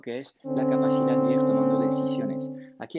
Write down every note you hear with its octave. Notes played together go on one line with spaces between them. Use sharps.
D3 C4 C#4